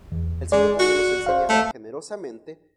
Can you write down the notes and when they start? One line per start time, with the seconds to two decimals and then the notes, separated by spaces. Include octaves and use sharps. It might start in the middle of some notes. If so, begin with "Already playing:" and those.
0.12 E2
0.52 G#3 D5
0.79 F#4
1.26 C5 F5
1.49 A3